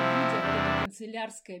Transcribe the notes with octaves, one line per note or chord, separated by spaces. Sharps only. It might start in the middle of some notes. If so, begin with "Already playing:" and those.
Already playing: C3 F3 C4 E4
E2 C3 G3 D4